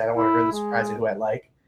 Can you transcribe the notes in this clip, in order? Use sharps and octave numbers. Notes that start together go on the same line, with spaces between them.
E4
G#3